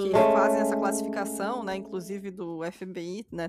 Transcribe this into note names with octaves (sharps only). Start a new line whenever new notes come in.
G#3 A3 C#4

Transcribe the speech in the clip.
que fazem essa classificação, né? Inclusive do FBI, né?